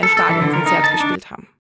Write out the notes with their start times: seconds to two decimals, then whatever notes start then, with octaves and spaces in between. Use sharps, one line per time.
0.03 A4
0.17 A4
0.29 E3
0.42 D3
0.54 A#4
0.66 D#4
0.84 A5
1.00 D4